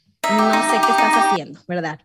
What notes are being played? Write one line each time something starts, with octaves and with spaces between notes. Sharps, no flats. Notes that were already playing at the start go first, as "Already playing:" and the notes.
D#4 E5
G4
D#4
G4
G4
D#4
G4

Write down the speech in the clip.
no sé qué estás haciendo, ¿verdad?